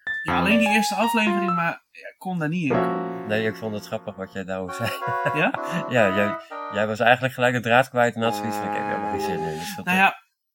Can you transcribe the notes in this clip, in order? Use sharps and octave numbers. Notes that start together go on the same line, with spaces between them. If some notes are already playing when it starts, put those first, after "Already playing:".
A6
F2
D5
G#5
A#5
F4
E6
F3 A#3 C#4 F#4 C#5 E5
C#4 F#4 G5
F#4 B4 C#5 F5
C4 D4 E4 F#4
E4 D#5 E5 F#5
D4 A#4 D#5 G5
G#2 G#5
G4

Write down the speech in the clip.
Ja, alleen die eerste aflevering, maar ja, ik kon daar niet in komen. Nee, ik vond het grappig wat jij daarover zei. Ja? ja, jij, jij was eigenlijk gelijk de draad kwijt en had zoiets van, ik heb helemaal geen zin in. Dus dat- Nou ja,